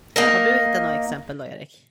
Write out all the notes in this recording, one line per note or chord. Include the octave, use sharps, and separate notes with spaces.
A#3 D#4 A#4